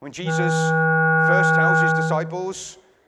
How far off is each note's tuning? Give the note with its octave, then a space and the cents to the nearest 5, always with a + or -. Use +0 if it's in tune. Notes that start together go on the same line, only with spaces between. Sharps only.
E3 -45